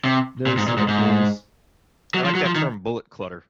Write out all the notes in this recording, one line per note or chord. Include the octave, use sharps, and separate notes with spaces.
C3
A#2
G#2
A#2
G#2
G#2
F#3
F3
F#3
F3
D#3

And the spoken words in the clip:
those sort of things. I like that term bullet clutter.